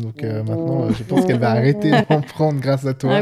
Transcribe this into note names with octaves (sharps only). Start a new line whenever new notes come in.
D3
E3
F#3
A3
G#3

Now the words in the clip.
Donc euh, maintenant euh, je pense qu'elle va arrêter d'en prendre grâce à toi, Ah